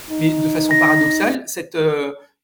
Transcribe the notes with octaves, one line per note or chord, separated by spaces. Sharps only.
D#4
A#6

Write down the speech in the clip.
mais de façon paradoxale, cette euh,